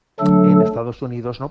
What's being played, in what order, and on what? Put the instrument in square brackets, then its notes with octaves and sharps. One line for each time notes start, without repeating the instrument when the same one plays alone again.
[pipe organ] D3 F#3 A3 D4 A4